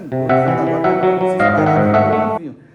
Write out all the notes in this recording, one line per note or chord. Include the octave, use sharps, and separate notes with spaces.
C3
C3 E5 F#5
E3
E3
F#3 E5 F#5
F#3
F#3
G#2 D#5 F5
D#3
E5 F#5
G#2
A3 E5 F#5
A3